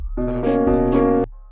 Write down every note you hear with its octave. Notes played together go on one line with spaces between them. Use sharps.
B2
A#3 C#4
B2
A#3 C#4